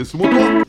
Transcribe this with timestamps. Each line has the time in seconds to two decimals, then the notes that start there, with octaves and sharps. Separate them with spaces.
0.24 C#4 E4
0.31 B3
0.39 A3 C#4